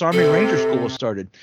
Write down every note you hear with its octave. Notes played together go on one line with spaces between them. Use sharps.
C3 A4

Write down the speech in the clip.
Army Ranger School was started.